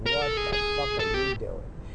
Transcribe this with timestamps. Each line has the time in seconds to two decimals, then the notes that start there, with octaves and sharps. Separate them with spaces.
0.06 A#4
0.22 A4
0.37 G#4
0.53 G#4
0.99 A4
1.14 G4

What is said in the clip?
What the fuck are you doing?